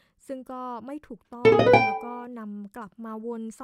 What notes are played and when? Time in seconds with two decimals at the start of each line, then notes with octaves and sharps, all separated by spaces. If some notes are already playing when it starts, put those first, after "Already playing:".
1.45 A4
1.52 G#4
1.59 D#5
1.66 B4
1.73 G5